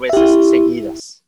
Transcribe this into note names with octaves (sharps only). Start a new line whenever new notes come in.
E4 G4 E5